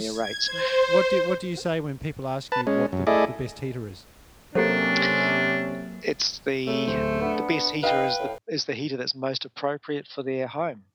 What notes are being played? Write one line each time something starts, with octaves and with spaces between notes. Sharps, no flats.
G#6
C5
B4 A5
G#3 C#4
F#2
A3 E4 G#4 D5 D#5
C3 F#3 A#3 C#4 D4 G4 A4 C5
C#3 A3
D1 C5
B3 D4
D#4 B4 F5 G5 C7
A2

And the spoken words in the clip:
their rates. What do what do you say when people ask you what the, the best heater is? It's the the best heater is the is the heater that's most appropriate for their home.